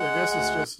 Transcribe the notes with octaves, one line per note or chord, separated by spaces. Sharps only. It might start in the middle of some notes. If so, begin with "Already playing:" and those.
Already playing: G#3 F#5
D2 F#5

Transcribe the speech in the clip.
I guess it's just.